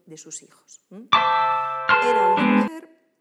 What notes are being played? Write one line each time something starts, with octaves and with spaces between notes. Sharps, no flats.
C5 E5 A5 D6
G#4 B4 A5 C6 F6
G#3 B3 C4 D4